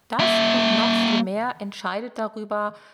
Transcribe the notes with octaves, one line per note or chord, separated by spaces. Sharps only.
A#3 E5